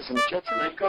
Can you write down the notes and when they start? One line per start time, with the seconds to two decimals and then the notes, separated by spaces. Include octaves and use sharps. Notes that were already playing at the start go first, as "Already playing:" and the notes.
0.16 D5
0.48 E5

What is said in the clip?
замечательно.